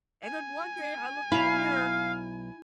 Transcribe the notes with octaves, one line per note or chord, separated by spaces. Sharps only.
G#5
B1 E4 F5 B5